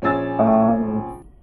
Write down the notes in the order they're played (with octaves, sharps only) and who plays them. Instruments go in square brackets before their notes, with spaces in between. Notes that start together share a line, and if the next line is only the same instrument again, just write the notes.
[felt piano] A#1 C#4 G#4 G#5 E6 A6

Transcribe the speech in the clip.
um